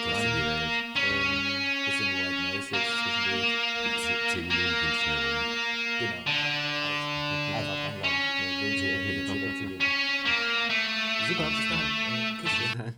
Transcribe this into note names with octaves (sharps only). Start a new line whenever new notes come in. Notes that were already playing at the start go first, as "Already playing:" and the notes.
Already playing: A#3
C#4
A#3
A#3
D3
C#4
C#4
A#3
A3
A3